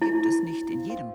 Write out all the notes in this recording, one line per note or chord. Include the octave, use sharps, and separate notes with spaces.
E4